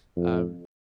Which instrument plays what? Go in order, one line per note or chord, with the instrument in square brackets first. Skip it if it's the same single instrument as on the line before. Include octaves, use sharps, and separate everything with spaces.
[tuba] F2